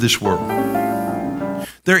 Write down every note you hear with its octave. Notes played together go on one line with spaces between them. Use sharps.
G3 A4 A5
A2
G4 G5
C#4
A2 F4 F5
G3
A#1
C#3
G3